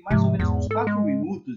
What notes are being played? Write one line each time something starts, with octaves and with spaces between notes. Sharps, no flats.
G#2 C3 F3
E2 G#2 B3
A4
G#3